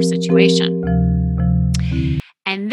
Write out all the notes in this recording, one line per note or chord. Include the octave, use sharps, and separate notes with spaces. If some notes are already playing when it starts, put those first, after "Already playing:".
Already playing: F3 C4 G4 A#4
F3 C4 G4 A#4
D2 C3 F3
D2 C3 F3
E2 D3 F3 C4 E4